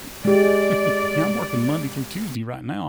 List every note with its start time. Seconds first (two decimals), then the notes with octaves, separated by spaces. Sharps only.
0.25 G#3 G4 D5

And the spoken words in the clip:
yeah, I'm working Monday through Tuesday right now.